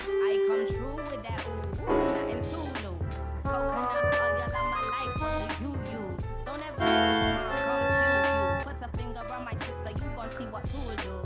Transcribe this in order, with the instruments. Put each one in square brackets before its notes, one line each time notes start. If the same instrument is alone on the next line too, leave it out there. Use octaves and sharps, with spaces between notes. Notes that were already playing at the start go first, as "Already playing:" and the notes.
[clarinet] G4
[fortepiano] E3 G#3 C#4 D4 E4 F#4
[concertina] C#4
B3
D5
C6
D#6
D#4
[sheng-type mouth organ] A3 E4 F#4 F5 G6
C#4 A5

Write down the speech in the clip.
I come true with that ooh, ooh, nothing to lose. Coconut oil on my life, what do you use? Don't ever let the smile confuse you. Put a finger on my sister, you gon' see what to do.